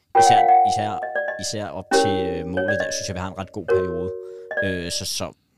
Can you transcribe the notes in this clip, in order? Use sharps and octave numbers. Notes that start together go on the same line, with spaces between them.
F4 A#4 C#5 G5
F#5
F5
F#5
D#5
D5
D#5
C#4 E4 G4 A#4 C#5
C#5
D5
D#5
F#4 A#4 C#5
D#5
D5